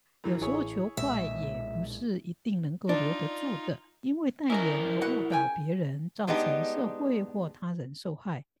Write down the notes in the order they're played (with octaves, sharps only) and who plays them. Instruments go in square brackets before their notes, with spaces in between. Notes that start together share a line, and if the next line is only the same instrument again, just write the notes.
[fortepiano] F#2 E3 F#3
[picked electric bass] A1 [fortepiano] E4 G#4 C#5
[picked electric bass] B1 A#2 G#3 [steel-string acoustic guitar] E5
[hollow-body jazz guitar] D4 [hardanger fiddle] D#4 F4
[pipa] C#4 D#5 A#5 [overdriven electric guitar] E4 A#4
[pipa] F#4 B4 F#5
C#3 G5 G#5
[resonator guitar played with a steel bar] G3 G#3 B3 D4 D#4 G4